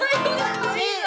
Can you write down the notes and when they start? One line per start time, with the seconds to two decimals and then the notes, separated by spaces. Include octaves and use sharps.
0.13 A2 F3 A3 C4 D#4
0.38 G4 A#4
0.54 A#4
0.63 A4 C5